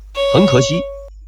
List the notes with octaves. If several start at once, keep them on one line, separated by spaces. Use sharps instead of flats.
C#5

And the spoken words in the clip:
很可惜，